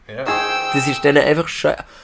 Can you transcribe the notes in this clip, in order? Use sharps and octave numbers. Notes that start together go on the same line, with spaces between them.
D#3 G#4 C5 G5 E6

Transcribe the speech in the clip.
ja. Das ist dann einfach scheiße.